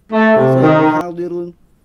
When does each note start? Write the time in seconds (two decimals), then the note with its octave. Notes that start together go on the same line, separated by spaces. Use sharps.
0.12 A3
0.36 C3
0.62 D#3